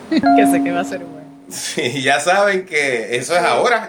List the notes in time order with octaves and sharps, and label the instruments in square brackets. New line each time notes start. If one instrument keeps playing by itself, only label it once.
[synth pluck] C#4 F5